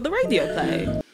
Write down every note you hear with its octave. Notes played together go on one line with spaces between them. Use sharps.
F#3 A4 D#5
D#4 A4
F#4 E5 F#6
E3 C4 E4
A#1 G#2 A#3 C#4 D#5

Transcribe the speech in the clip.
the radio play?